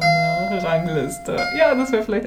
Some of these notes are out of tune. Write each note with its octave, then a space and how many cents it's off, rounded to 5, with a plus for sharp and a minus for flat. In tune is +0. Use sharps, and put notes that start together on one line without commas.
F5 -25
F5 +25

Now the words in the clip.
eine Rangliste. Ja, das wäre vielleicht